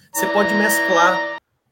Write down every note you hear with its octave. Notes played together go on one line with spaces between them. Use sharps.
E3 D5 A#5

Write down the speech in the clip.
Você pode mesclar.